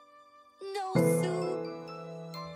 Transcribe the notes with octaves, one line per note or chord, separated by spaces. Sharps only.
E3 B3 A4 B4 C5 C7